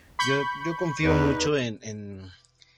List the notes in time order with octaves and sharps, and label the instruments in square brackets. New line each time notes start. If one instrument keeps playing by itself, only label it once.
[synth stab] B5 C#6 G6
[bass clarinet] E2 [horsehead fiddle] D#4 B4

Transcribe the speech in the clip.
yo, yo confío mucho en, en,